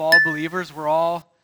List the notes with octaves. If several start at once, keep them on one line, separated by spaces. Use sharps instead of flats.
A6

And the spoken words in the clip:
all believers. We're all